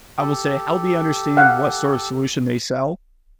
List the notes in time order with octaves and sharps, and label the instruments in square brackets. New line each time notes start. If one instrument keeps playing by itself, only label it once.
[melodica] G4 A4
[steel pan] F5 F#5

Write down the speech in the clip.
I will say, help me understand what sort of solution they sell.